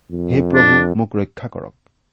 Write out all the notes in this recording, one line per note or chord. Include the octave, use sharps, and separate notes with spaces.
F2
D4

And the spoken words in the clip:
হে প্ৰভু মোক ৰক্ষা কৰক।